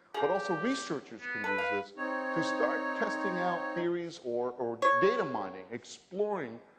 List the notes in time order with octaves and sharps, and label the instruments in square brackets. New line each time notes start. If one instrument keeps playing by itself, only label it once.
[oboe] G4 [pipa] G#4 F5 A#5
[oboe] B3
[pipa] A4 [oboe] B4
[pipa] F5
[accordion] C4 D#4 C#5
[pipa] C#5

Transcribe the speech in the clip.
but also researchers can use this to start testing out theories or, or data mining, exploring